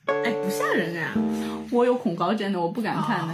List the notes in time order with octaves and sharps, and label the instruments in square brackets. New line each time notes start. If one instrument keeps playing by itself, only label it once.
[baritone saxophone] D3 [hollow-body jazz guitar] C#5
[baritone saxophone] D#2 [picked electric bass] A3